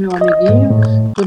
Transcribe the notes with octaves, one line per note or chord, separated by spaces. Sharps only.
D#5
G#2
A2